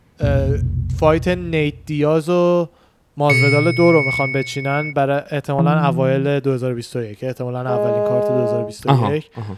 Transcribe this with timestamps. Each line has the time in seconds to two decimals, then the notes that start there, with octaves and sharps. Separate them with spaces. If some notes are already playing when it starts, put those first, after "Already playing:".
0.23 F1 B1 A#2
3.30 B2 C#7
5.59 E3
7.68 G#3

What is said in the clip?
فایت نیت دیاز و مازودال دو رو می‌خوان بچینن برای احتمالا اوایل 2021 احتمالا اولین کارت 2021 آها، آها.